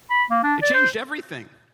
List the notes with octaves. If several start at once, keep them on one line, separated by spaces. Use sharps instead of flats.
B5
A#3
D4
D5
C5